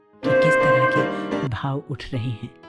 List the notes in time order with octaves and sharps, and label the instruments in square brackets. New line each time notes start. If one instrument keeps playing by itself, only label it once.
[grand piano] C3 D#3 A#3 D4 [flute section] C5
[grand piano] C3 D#3 A#3 D4
D#3 G3 A#3 D4
D#3 G3 A#3 D4